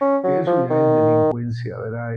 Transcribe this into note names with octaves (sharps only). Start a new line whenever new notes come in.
C#4
F#3
F3
D#3